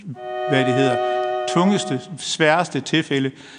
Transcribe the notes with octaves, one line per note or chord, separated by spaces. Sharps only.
F#4 D#5